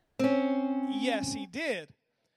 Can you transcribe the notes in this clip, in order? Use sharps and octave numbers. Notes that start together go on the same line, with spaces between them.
C4 C#4